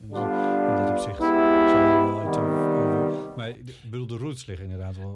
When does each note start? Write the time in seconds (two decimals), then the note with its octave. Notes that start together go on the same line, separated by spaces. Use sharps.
0.11 D3 G3 B3 D4 F4
1.17 G#3 B3 E4 G4
2.24 C3 D#3 G3 B3